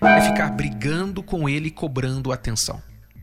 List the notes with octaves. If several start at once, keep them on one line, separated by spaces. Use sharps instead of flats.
G#3 E4 F#5 G5